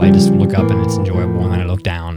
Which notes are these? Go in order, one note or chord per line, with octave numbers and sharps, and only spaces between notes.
C#3 F3 G3
A2 E3 A#3
A2 F3